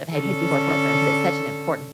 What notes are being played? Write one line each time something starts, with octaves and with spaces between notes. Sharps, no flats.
D3 C#4 A4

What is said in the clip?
of habeas, Habeas corpus, corpus. because it's such an important